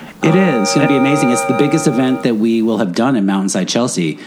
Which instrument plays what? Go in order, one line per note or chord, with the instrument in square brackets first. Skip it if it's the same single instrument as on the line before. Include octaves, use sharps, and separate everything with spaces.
[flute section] A#4 C#5 G5 D#6